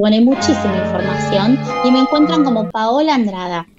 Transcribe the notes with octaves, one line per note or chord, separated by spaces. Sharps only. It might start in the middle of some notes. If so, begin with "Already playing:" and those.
F#2 G#3 D#4 F4 F5 G5
F3 A3 G4 D5 D#5 A#5
D3 A3 C4 D4 G#4 G#6
C4 F4 B4 G5 G#5 C6 D#6
F3 B4